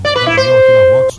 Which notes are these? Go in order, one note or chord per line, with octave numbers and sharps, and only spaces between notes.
D5
B4
E4
C5